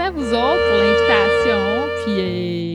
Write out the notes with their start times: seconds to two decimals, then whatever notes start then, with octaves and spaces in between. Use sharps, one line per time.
0.23 A#4 D5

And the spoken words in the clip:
à vous autres pour l'invitation. Puis euh,